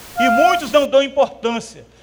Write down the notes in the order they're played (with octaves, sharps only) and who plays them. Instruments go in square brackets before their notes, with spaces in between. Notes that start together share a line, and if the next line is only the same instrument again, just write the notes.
[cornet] F5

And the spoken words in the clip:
e muitos não dão importância,